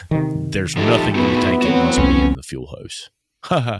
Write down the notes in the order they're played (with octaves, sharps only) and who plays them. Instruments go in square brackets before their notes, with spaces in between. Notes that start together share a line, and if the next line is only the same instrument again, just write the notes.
[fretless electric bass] C3 D#3
[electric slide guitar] F3 D#4 E4 [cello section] G4 A4
[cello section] A2 E4 [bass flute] B3 [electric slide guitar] D#4 F#4 G#4
[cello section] E3 A3 C4 [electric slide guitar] F#4 C#5
[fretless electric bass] C2 F2 [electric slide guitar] C#4